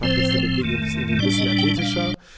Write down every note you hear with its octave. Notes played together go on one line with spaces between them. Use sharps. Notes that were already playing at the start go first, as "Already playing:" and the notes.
A2 F3 C4 C5
F2 D#3 A3
A2 G3 D4 D5
F5
D#5
G5
A#2 G3 D4 F5